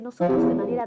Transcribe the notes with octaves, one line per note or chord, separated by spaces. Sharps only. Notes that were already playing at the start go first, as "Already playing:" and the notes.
F3
C3
E2